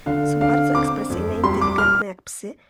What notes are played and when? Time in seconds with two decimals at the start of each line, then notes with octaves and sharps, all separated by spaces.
0.06 D3 F5
0.41 D4 F5
0.75 C4 D6
1.10 F2
1.44 G3 C6
1.61 D6
1.78 F6